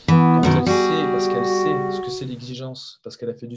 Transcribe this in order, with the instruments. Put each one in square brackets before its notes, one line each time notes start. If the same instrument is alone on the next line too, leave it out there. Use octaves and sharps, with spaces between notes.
[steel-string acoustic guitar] E3 [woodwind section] B3
[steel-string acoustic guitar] F#2 B2 D#3
[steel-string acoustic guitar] G3 G#4 [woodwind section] F#4